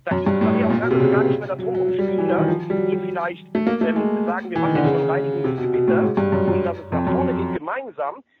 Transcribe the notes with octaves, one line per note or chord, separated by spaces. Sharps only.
F#2
G2
A2
A#2
B2
C3
C#3
F#3
F#3
F#3
G3
F#3
E3
E3
D#3
F3
G3
F#3
G3
A3
A#3
A3
G#3
E3
D#3
D3
C#3
C3
B2
B2
A2
G#2
G2
F#2
F#2
F2
F#2